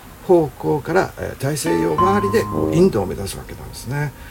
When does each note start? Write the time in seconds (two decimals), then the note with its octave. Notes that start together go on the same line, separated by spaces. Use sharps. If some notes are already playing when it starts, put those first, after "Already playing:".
1.66 D4 A4
1.98 G#2 C6
2.52 D#2